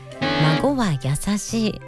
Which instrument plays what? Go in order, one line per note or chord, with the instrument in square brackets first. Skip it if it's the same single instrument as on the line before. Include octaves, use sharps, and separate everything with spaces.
[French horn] D3 [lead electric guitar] B3 E4 [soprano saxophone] C#4